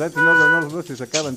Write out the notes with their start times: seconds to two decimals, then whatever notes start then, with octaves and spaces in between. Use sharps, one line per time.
0.17 B4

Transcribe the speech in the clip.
Antes no, no, no, se sacaban